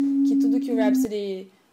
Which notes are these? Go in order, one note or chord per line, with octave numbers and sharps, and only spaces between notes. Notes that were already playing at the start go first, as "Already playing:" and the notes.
Already playing: C#4
C4